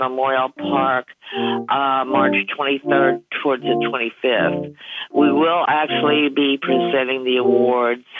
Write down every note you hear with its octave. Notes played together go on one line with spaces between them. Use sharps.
G2 F3 D4
A#2 A#3 G4
A#2 G3 D4
D3 A#3 D4 F4
D3 A#3 F4
F2 D3 F3 D4
A#2 G3 D4 F4
C3 A#3 F4
F3 A#3 F4
A#2 A#3 G4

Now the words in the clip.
Memorial Park uh, March 23rd towards the 25th. We will actually be presenting the awards